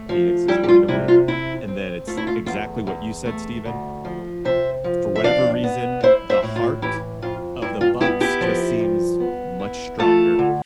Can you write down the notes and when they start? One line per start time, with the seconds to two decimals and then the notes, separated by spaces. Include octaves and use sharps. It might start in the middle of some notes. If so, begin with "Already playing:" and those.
Already playing: A3
0.09 F3
0.48 G3 E4 G4
0.63 G4
0.68 F4
0.88 C3 E4
1.08 F4
1.28 C4 E4
1.68 C4
2.07 A3 F4
2.17 E4
2.27 F4
2.46 E2 F4
2.87 E2
3.26 A3
3.65 D2
4.05 F3
4.45 C3 C5 E5
4.84 F3
5.16 E5
5.24 D4 D5 F5
5.63 B3
6.03 E4 C5 E5
6.29 C5 E5
6.43 A2
6.56 F4
6.82 E3 E4 G4
7.22 F2 F4
7.62 G2 E4
7.81 F4
8.01 B3 E4 G4
8.21 E4 G4
8.41 F3
8.80 G2
9.20 B3
9.60 E4
9.99 A3 F4 A4
10.39 D3